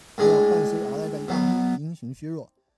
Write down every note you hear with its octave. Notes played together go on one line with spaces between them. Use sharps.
A2 G#3 D4 G#4
B2 F#3 B3